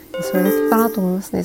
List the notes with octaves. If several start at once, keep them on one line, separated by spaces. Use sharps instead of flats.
C5
G4
D4
A4